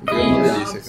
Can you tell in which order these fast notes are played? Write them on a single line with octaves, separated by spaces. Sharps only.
D#5 E4 G#4